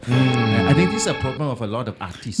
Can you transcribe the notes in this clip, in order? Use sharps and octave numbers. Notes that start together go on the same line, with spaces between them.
G#2 C3 G3 C#4 A4 G#5 C#6 E6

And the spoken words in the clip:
Betul. Uh, I think this is a problem of a lot of artists.